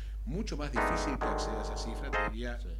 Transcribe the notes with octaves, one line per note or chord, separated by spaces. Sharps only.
D#3 G#3 A3 B3 D4 D#4
D3 D#3 F#3 G#3
G#4 A4 C5 D#5 F5 A#5